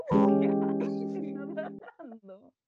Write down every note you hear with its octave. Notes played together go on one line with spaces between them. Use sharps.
E3 G#3 C#4 G4